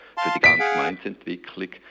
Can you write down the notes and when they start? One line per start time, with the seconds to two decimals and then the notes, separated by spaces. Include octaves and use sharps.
0.18 F5 A5 C6
0.44 A#2 B6 D7
0.60 G#4 F5 F#5